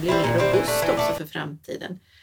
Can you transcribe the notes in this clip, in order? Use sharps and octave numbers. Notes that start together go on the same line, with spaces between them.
G3 C4 E4
A#2
G3 C4 E4
E3
A3 D4
E3
A3 D4